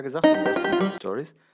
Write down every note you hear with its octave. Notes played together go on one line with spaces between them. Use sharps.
D#4
G4
G4
F4
G4
F4
G3